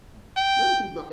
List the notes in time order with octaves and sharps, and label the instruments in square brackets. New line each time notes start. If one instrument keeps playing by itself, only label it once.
[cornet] G5